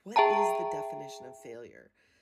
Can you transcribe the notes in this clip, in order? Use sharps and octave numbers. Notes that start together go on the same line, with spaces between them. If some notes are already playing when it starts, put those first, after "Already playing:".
G#4 E5 G5 A5 A#5